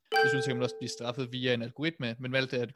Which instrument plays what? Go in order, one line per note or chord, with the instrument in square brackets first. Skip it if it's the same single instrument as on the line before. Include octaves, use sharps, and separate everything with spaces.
[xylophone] A4 G5 G6